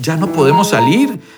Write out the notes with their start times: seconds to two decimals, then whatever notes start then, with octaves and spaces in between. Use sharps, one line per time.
0.15 D#3
0.26 E3
0.38 F#3
0.50 G#3 A#5
0.78 A#5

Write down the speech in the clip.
Ya no podemos salir